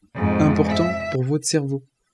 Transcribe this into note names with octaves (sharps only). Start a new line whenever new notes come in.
F2 G#2
E5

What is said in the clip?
important pour votre cerveau,